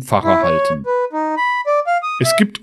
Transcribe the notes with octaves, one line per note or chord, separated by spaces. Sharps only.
E4
C#5
B4
D#4
B5
D5
F5
D#6
E5